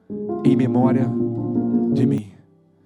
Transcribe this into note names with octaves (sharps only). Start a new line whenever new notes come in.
G#3
F4
A#2
F4
A#2
F4
A#2
F3
A#3
A#3
C#3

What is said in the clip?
em memória de mim.